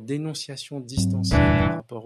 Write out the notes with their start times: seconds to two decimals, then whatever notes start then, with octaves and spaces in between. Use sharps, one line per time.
0.97 G#2 F#3 C4
1.32 E1 D2 G2 A#2 E3 D4